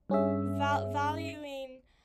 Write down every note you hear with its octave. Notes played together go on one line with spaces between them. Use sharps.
G2 C#4 G#4 E5